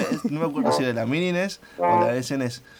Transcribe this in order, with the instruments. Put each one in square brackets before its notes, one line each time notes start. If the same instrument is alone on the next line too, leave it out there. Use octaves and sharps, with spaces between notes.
[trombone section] D2 D3
F2 F3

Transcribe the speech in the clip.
eh, No me acuerdo si era la mini NES o la SNES.